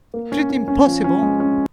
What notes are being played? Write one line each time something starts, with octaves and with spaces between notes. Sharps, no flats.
A#3
C#4
C#4
C#4
F3
C#4
G#3
C#4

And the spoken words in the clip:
pretty impossible